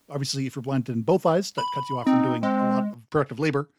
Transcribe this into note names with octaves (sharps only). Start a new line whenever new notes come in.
B5
C4 D#4
G#3 C4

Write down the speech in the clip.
Obviously, if you're blinded in both eyes, that cuts you off from doing a lot of productive labor.